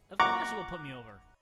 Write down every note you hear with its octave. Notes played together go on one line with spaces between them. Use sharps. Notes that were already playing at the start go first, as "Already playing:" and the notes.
F#5 A#5 C#6 D6